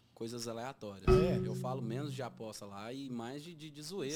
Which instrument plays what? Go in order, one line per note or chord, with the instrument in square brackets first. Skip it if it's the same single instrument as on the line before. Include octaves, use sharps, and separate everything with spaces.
[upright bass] C3 F#3 [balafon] F#4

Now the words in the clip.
coisas aleatórias. Ah, é? Eu falo menos de aposta lá e mais de, de, de zoeira.